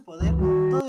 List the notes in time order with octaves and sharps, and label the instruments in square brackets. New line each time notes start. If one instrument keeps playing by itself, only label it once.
[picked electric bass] C#2 F#2 E3
[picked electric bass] D#3 G3 [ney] F#4